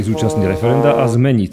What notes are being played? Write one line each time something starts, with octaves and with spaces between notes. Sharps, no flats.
D#3
A#2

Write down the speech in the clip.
zúčastniť referenda a zmeniť